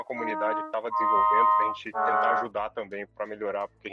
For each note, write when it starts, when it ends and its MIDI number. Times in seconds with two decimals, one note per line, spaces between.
0.18 0.67 63
0.92 1.71 75
0.92 1.71 82
0.92 1.71 84
1.96 2.40 56
1.96 2.40 57
1.96 2.40 73
1.96 2.40 78